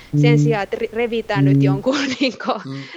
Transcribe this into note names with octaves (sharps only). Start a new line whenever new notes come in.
D3
C#3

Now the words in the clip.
sen sijaan, että revitään nyt jonkun, niin kuin, mm.